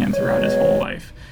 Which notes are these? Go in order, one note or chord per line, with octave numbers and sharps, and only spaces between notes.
B2 F#3 G#3 C#5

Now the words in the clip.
him throughout his whole life.